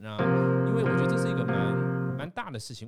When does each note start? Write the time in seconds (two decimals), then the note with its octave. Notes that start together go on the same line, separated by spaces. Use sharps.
0.19 C3 F3 A#3
0.84 C3 F3 A#3
1.48 C3 F3 A#3